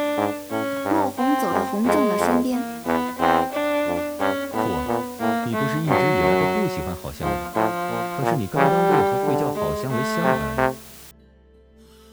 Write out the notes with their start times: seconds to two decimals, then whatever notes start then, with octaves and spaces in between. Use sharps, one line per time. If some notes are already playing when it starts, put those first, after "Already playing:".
Already playing: D4
0.18 G#2
0.51 A2 C#4
0.85 G2
1.18 C4
1.52 F#2
1.85 F2 G#3
2.19 F2
2.52 A#3
2.86 E2 B3
3.19 E2 C4
3.53 D4
3.87 F2
4.20 G2 C#4
4.53 A2 B3
4.87 A#2
5.20 A2 A#3
5.54 A3
5.88 G2 F#3
6.21 F#2
7.22 G#2 F3
7.56 A2 F3
7.89 A#2
8.23 A#2
8.56 C#3 G3
8.89 D3
9.23 D3
9.56 G#3
9.90 A3
10.24 C3
10.58 C3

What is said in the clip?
落红走到洪正的身边，父王，你不是一直以来都不喜欢郝香的吗？可是你刚刚为何会叫郝香为香儿呢？